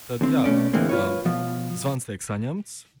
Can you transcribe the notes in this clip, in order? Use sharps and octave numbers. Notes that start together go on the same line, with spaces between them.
D#2 C4
B2 A3 C#4 D5
A2 D3 E3 G#3 A#3 C4
F4 B4 C#5
B2 F3